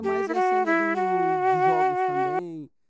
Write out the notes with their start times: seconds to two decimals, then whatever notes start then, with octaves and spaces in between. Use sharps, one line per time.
0.04 G4
0.28 E4
0.35 F#4
0.66 E4
0.96 F#4